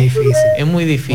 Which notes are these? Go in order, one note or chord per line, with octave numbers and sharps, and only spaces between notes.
A4
G#4
D#5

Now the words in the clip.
difícil. Es muy difícil.